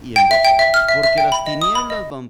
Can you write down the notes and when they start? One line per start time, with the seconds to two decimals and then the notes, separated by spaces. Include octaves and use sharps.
0.16 G5
0.31 E5
0.45 G5
0.59 E5
0.74 F6
0.89 E5
1.03 E5
1.18 G5
1.32 B5
1.46 D#5
1.62 D#6
1.75 B5
1.90 D#5